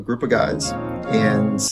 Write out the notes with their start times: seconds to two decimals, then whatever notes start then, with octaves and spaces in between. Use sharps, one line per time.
0.22 D#2 C#3 G#3 D#4
0.62 A#2 F3 C4 D#4 C#5 F5
1.03 C3 D#3 G#3 C4 C#5 F5